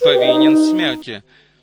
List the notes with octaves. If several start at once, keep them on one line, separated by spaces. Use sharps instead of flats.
B4
G#4
G4
D#5
D#4